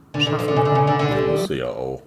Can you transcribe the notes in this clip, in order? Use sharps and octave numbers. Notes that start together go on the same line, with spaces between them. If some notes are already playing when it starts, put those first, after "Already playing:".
D3
D3
F3
D3
C#3
D3
C#3
D3
D3
G3